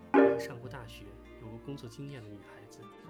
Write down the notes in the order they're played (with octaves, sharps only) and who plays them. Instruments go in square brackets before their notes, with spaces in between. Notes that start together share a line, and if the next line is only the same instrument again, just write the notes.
[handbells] C#4 F4 G4 A#4 D5